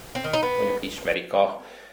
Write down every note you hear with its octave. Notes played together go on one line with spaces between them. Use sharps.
C4
D#3
D#4
B3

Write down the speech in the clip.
mondjuk ismerik a,